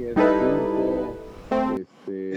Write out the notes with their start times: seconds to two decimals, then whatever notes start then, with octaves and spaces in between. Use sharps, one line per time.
0.16 G3 D#4 E4 A4 B4
1.51 A3 C4